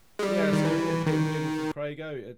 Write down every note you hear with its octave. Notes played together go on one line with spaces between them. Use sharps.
G#3
G3
D#3
E3
D#3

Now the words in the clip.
yeah, so a bit of hit and giggle from Craigo.